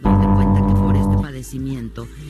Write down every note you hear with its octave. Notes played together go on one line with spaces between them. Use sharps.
F#1 G2